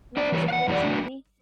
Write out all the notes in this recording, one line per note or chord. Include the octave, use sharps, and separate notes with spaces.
D4 C5 D5
E3 G3 C#5
F5 F#5
F#2 E3 F4 G4 D5
F#3 A3 D4